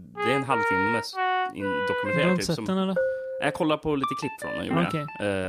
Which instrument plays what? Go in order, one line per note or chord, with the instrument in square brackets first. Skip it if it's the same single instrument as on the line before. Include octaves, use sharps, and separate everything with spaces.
[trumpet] G#4
A#4
F#4
B4
C5
[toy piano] C5
[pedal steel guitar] D6
A5
D5
C4
E6
A5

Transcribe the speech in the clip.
det är en halvtimmes in- dokumentär. Du har inte typ, sett den eller? Jag kollade på lite klipp från den. gjorde jag.